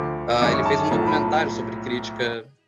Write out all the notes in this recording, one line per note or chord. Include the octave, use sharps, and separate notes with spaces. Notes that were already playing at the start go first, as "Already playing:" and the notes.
Already playing: D2 D3 F3 D6
G#1 F#2 D3 G#3 D6
C#6
A5
B1 A2 F3 A5
B5